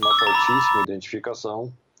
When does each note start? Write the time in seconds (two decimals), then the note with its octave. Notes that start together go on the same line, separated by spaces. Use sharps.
0.03 D6
0.11 E6
0.19 A6
0.27 A#5
0.35 B5